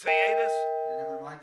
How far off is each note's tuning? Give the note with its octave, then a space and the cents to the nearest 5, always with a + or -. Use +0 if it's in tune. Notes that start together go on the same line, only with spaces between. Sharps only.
A#4 +0 D#5 +45 G5 +15